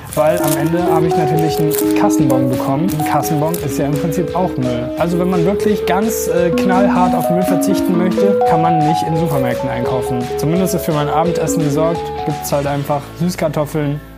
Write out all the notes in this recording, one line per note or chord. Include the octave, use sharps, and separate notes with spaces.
D#5
E4
E4
F#4
F#5
G#4
G#4
D#4
D#4
C#5
C#4
D#4
F#5
G#4
G#4
C#4
B4
A4
D#4
D#5
D#4
G#4
G#4
A4
A4
B4
B4
B3
B3
F#5
D#5
C#4
E4
A3
B4
F#5
F#5
G#5
B4
C#5
A5
G#4
F#5
G#4
E5
C#5
A4
B4
C#4
A4
G#5
F#5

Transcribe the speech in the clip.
weil am Ende habe ich natürlich einen Kassenbon bekommen. Ein Kassenbon ist ja im Prinzip auch Müll. Also wenn man wirklich ganz äh, knallhart auf Müll verzichten möchte, kann man nicht in Supermärkten einkaufen. Zumindest ist für mein Abendessen gesorgt, gibt es halt einfach Süßkartoffeln